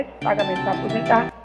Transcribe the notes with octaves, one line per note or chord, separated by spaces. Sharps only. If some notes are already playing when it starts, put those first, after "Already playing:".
D3 G5
F#3 C4 A5
C3 G5
E3 G3
E3 E5
G3 B3 D5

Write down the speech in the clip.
esse pagamento se aposentar,